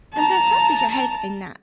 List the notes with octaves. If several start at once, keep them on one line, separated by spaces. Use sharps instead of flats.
A5 A#5